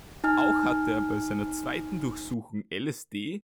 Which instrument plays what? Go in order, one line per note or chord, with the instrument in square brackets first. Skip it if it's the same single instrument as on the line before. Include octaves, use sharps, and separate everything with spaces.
[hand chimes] D#4 G#5 F6